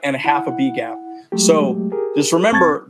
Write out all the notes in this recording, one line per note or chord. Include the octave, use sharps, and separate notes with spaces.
E4 F#5
F#3 G#3 A3 G4
G4 G#4 A#4
C2 C4 A5 C#6 G#6 A6